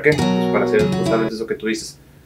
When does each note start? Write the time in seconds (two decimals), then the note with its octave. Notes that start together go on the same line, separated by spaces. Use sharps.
0.12 G#4
0.18 B2 F#3 F#4 A#4
0.79 C#3 F#3 G#4
0.92 F#4
1.05 E4 G#4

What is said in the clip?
qué? Pues para hacer justamente eso que tú dices.